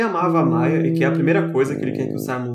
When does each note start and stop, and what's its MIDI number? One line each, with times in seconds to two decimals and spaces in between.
0.22 1.59 52
1.65 2.30 32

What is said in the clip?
amava a Maia e que é a primeira coisa que ele quer que o Simon